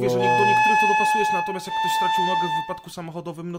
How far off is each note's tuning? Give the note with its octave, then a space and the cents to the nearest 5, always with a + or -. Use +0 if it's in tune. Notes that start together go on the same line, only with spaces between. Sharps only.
A5 -45
A5 +10